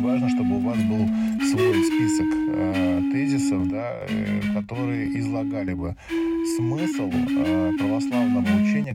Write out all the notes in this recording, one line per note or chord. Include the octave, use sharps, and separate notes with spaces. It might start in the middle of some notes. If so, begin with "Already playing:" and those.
Already playing: B3
A3
C#4
F#4
E4
D#4
C#4
A3
G#3
G#3
C#4
E4
D#4
C#4
B3
C#4
D#4
C#4
B3
G#3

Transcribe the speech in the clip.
важно, чтобы у вас был свой список э, тезисов, да, э, которые излагали бы смысл э, православного учения